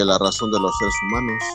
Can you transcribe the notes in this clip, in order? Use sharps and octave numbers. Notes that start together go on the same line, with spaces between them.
F#7
D#6
A#5
D6
B6
D7
C7
A#6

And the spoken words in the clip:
a la razón de los seres humanos